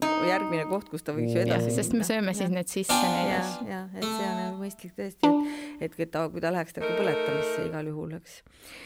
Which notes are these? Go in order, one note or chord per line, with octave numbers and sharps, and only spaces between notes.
D#4
A#2
B3 D4 F4 D5 G5 G#5
A3
D4
A3 D#4 A#4